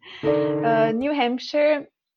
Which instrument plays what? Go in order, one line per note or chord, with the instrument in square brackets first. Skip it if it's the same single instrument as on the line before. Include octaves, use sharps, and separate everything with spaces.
[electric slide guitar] D3 D#4 A#4 [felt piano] A4 D5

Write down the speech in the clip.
Uh, New Hampshire